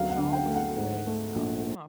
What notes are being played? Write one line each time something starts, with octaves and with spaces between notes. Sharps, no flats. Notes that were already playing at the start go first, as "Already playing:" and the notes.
Already playing: D2 F#3 F5
F#5
D3
G5
A3
F#5
G#2
A3
A#1